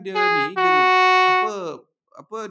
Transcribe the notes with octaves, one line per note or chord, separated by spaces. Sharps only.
G#4
F#4